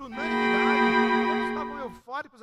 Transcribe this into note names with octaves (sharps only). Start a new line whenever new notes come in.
A#3 F#4 G#4 G5 B5 A#6